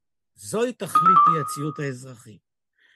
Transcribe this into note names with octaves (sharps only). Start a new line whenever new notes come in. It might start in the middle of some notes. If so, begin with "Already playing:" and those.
D#6
E6
D6
D#6